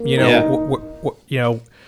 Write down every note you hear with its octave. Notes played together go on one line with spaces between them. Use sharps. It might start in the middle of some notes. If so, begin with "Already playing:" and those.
Already playing: A#3
D#4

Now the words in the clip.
You know, Yeah. wh- wh- wh- you know,